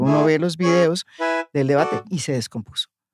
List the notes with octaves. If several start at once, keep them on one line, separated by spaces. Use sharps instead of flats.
A3 E4 G#4
C#4 G#4 C#5
E4 B4 E5 G#5
F#4 A4 D5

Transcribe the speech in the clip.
Uno ve los videos del debate y se descompuso.